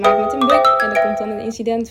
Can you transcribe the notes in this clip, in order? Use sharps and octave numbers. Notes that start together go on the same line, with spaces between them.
G#4 B4 E5 G5 D#6
D6
C5 E5 G5 D#6
E6
G#6
B4 E5 G5 D7